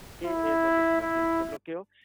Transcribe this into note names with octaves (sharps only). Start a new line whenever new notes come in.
E4
E4